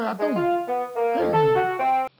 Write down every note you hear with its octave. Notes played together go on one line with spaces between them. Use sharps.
G#3
F4
B3
A#3
F2
A4
F#4
C4